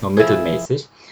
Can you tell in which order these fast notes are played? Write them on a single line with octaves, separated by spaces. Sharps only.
G#4 E4 F3